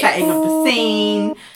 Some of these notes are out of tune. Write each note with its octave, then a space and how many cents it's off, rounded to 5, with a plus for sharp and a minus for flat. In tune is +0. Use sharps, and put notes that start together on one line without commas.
D#4 +25
D#4 -15